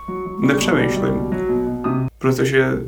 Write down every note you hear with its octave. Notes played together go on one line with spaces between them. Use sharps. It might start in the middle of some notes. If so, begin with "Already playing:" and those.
Already playing: C#6
F#3
F#3
G3
B2
G3
G3
B2
F#3
B2
B2
C3 D#6